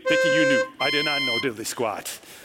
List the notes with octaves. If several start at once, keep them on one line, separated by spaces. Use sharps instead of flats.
C5
C6